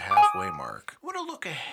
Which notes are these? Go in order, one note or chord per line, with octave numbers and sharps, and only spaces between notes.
D6
G#5
D#6